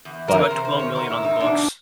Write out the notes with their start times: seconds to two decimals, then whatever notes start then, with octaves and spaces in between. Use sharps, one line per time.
0.05 E2
0.27 E2 A#4
0.50 C3 C5
0.65 C5
0.72 D#3
0.80 C#5
0.95 B2 A#4
1.10 E4
1.17 E2
1.24 D#4
1.40 B2 D4